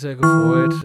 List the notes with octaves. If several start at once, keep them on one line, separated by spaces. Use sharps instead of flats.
D#3 E3 C#6 F6